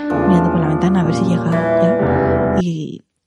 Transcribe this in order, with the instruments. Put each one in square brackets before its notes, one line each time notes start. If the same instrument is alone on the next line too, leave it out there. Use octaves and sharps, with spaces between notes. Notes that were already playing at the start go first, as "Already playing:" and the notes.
Already playing: [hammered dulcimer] D4 G4
[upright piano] E2 C#3 E3 A3 C#4 [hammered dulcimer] F3
[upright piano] A#2 G3 A#3 C#4
[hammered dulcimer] E3
[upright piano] F1 E2 C#3 G3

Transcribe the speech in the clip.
mirando por la ventana a ver si llega ya. Y